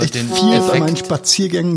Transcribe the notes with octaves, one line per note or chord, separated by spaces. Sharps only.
F#3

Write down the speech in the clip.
echt viel Effekt. bei meinen Spaziergängen